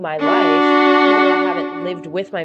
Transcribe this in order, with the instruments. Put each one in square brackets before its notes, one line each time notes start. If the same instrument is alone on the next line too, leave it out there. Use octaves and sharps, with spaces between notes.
[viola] D4 F#4